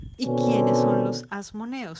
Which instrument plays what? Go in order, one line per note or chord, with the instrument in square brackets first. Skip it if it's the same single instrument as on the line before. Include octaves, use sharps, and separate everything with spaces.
[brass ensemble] B2 D3 D#3 C4 C#4